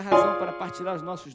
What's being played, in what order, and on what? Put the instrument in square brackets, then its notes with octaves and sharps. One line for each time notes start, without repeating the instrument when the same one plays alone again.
[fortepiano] F4 G#4 C#5 D5 G#5 C6